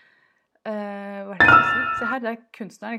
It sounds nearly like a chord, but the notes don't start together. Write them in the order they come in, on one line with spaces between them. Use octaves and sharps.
A6 D#7 F6 E6